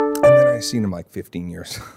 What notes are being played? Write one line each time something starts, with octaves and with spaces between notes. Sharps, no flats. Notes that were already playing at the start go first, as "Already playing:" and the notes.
Already playing: D4 A4
D5